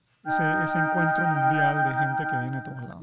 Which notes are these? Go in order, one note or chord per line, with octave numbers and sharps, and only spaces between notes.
D#4 G5 F6 G6